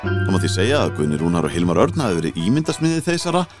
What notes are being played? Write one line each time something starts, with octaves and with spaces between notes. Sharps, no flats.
G2 F#3 F4 F6 G6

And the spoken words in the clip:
Það mátti segja að Guðni Rúnar og Hilmar Örn hafi verið ímyndasmiðið þeisara